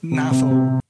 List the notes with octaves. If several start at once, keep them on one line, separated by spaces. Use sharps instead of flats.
C3
C3
C3